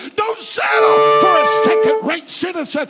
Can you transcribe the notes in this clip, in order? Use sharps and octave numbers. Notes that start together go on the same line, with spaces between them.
A4 D5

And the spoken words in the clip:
Don't settle for a second rate citizen.